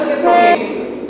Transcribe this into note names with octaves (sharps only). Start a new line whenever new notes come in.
F4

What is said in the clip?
siento bien,